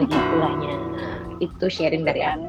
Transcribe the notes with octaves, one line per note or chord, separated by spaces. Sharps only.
A2 D3 E3 F3 F#4